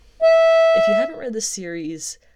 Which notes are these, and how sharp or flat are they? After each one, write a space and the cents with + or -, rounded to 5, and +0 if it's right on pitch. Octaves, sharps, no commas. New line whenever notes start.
E5 -10